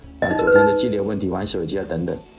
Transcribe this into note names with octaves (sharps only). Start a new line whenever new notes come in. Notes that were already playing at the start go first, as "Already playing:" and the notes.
D#5
D#4
A#4
B4
D#4